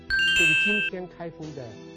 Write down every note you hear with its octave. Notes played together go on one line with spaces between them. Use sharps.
G6
F7
G7
E7